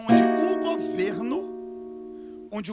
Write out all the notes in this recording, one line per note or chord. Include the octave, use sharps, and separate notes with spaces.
A#3 D#4 E4 F#4 G4 D#5